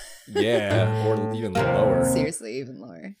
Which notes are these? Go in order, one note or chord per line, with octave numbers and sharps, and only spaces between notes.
A2
D#2 C3 A#3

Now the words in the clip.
yeah, or even lower. Seriously, even lower.